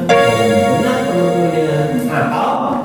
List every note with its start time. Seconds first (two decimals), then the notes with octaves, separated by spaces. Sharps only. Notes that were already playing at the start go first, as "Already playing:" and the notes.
0.09 A#4 C#5 F5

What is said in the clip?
dalam benak penuturnya, atau